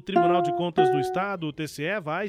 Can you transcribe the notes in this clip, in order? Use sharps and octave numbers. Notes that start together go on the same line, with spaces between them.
F4
F#4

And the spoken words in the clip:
Tribunal de Contas do Estado, o TCE, vai